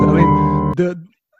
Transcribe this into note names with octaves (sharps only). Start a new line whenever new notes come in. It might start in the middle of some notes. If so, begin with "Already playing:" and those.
Already playing: D#2 D3 G3 C6
B5